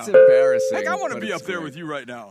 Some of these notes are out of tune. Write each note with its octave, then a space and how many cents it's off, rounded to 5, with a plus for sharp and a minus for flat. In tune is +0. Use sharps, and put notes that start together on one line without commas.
A4 +0 C5 +0